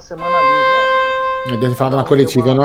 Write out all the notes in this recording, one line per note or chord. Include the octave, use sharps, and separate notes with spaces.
C5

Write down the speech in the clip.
semana livre. É. Eu devo falar na coletiva, uma... eu não